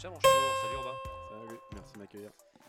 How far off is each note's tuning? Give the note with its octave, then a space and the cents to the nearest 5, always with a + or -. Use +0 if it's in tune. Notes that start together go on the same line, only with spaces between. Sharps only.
C5 +30